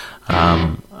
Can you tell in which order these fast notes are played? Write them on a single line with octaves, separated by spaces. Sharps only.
F3 E4 G4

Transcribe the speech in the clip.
um,